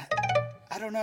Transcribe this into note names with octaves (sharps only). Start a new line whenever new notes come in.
D#5
G#5
G5
F#5
D5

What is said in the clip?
I don't know.